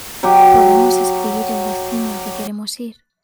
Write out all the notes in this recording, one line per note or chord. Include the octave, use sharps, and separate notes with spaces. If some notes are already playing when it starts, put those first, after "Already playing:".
F#3 G4